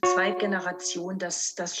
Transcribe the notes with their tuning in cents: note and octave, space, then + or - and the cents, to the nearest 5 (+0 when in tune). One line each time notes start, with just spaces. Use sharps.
F#4 -40 C#5 +0